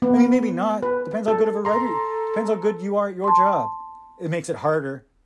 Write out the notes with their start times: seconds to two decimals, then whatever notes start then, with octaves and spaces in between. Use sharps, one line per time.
0.02 B3
0.83 B4
1.28 A4
1.65 A4 A#5 C6
3.24 A5 C6